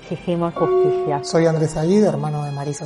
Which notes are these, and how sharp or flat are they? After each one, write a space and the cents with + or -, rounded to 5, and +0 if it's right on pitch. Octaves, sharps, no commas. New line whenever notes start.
F#4 +0 F5 +0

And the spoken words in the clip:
exigimos justicia. Soy Andrés Said, hermano de Marisa